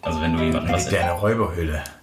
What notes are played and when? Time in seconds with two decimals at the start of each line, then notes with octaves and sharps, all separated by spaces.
0.03 A5
0.37 E4 G4 D#5
0.69 F5
1.00 B4 C5 G5 A5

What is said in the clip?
Also wenn du jemanden was. Der eine Räuberhöhle.